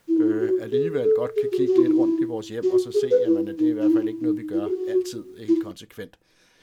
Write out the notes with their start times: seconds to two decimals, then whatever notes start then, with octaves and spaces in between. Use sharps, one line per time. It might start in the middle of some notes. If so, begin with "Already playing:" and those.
0.08 E4
0.18 D#4
0.26 E4
0.40 F#4
0.72 G#4
1.04 A4
1.36 G#4
1.52 F#4
1.67 F#4
1.77 E4
1.87 D#4
1.97 E4
2.63 F#4
2.94 G#4
3.11 B4
3.26 E4
3.58 D#4
3.81 D#4
3.90 E4
4.22 D#4
4.53 E4
4.65 G#4
4.69 F#4
5.48 E4